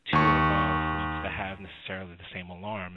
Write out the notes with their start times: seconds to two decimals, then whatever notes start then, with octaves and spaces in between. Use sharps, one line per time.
0.13 D#2 C#6